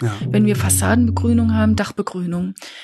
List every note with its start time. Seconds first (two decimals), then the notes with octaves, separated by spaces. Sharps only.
0.21 B2
0.56 F#2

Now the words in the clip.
Ja. Wenn wir Fassadenbegrünung haben, Dachbegrünung.